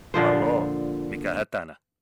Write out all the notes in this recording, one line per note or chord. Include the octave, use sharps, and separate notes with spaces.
A#2 D3 F3 C5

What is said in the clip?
Halloo, mikä hätänä?